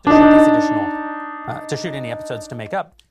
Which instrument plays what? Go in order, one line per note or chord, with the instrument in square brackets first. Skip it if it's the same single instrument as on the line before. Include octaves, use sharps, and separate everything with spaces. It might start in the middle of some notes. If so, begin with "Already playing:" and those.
[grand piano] D4 D#4